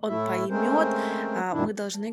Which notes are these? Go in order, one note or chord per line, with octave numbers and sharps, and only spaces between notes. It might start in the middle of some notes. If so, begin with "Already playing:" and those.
A2 A3 E4 E5
G#3 A3 C4 C#4 A#4 C5
F#2 A#2 D#3 D4 E4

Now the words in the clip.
он поймет, а, мы должны